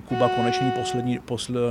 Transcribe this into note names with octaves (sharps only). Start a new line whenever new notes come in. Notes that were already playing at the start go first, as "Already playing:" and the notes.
F#4